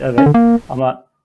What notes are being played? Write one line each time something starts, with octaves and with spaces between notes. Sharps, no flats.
C#4
D3
A#3